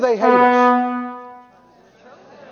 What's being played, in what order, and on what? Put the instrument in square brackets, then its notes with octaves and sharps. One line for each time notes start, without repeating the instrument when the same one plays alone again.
[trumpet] B3